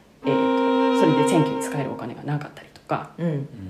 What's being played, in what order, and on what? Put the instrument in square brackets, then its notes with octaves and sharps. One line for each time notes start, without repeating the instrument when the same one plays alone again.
[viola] C4 A#4